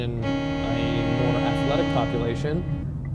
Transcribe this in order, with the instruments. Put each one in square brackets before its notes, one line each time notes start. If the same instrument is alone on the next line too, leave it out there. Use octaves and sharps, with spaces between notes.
[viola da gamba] D#3 C#4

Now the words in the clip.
and a more athletic population,